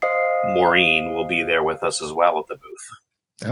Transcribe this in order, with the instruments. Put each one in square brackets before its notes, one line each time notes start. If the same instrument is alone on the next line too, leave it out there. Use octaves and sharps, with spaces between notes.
[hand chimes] C5 D#5 F5 D#6 C7